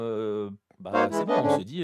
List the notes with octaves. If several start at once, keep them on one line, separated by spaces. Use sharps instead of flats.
A#3 D#4 F#4 C5 C#5 F5
E3 G#3 E4
A3 B3 C#4 D4 D#5
G#2 D3 C#4 D4